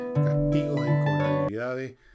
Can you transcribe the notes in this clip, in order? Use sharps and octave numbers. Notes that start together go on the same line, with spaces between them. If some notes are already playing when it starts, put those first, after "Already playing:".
Already playing: B3 E4
D3
E4
B5
D3 A5
A5
B3 B4 C#5